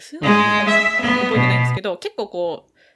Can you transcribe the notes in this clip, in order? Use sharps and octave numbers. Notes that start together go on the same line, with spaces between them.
G#3
E5
B3
B2